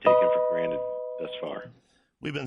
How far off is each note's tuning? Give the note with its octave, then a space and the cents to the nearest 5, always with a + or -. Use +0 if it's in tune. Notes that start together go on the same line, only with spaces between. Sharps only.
B4 +20 D#5 +0 B5 -20